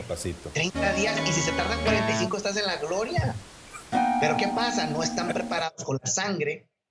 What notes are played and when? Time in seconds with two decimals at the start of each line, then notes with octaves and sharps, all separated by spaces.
0.74 D#2 C#4 D#5
1.19 B4 C#6
1.87 A2 A3
3.92 A#3 B3 D#4 E5 G5 G#5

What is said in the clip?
Papacito. 30 días. Y si se tardan 45, estás en la gloria. Pero ¿qué pasa? No están preparados con la sangre